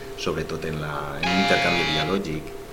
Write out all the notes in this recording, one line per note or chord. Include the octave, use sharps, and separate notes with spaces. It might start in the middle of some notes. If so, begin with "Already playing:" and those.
F5 G#5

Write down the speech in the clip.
sobretot en la- en l'intercanvi dialògic,